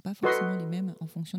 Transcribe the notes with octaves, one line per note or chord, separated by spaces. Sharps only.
F#4 A4 B4 D#5 C6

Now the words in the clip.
pas forcément les mêmes en fonction